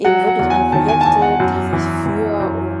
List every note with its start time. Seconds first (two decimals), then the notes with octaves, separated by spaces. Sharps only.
0.05 F#3 F#5
0.27 F#5
0.39 E2
0.50 G#5
0.72 D#3 A5
0.88 G#5
1.01 A5
1.05 E2 G#5
1.22 F#5
1.40 F#2
1.73 E3
2.06 E3
2.40 F#2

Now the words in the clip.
eben wirklich an Projekte, die sich für und